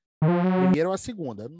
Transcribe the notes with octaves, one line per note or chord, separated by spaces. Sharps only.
D#3
F3
F#3